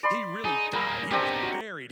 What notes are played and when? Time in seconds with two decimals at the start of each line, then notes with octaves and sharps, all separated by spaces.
0.03 D5 B5 C6
0.45 D#4 G#4
0.74 G3 A#3 A#4 B5 E6
1.11 B3 C4 D4 D#4 G4
1.42 F#3